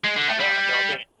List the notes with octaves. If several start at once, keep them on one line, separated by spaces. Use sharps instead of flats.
G#3
D3
A3
G3